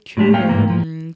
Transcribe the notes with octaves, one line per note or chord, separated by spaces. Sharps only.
A2 G#3 D4 G4
A3 A#3 F5 G5
G#2 B2 A#3
F3